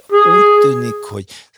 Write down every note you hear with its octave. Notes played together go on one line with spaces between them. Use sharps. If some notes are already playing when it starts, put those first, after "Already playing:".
G#4